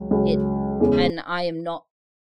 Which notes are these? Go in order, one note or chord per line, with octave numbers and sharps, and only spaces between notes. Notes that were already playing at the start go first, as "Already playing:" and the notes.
Already playing: C#2 F#3
C#2 C#3 F#3
E2 C#3 G#3